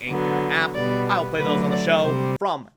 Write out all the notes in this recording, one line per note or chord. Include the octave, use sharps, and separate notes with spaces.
D3 F#3 B3
B2 G3 B3 D5
D3 F#3 A3 B4
D5
C3 G3 C5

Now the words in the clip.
Anchor app. I'll play those on the show from